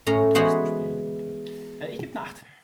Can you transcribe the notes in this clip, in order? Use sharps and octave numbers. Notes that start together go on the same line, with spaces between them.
A2 C#4 A#5
E3 G#3 B3 F#4 G#4 C5